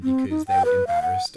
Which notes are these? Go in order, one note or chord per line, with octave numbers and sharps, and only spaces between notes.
C4
D#4
G5
B4
F5
F#5